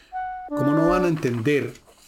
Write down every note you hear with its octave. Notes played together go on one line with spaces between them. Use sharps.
F#5
D4